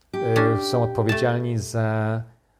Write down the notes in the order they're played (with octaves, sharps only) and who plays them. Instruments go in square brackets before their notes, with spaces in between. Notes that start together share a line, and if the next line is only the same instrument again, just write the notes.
[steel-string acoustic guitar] G4
[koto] C#4 D4
A3 A5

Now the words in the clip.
y, są odpowiedzialni za